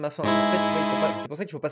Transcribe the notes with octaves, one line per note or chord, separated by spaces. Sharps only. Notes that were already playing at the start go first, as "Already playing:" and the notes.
G#2 G#3 E4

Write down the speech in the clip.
ma fin. Et en fait, tu vois, il faut pas, c'est pour ça qu'il ne faut pas